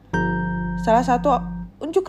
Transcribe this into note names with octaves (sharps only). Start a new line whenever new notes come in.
G1 F3 A#5 G6